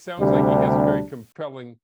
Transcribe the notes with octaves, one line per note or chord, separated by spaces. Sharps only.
D2 C3 G3 D4